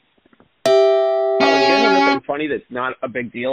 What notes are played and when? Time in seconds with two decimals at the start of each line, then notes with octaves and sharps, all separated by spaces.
0.66 G4 E5
1.41 C#4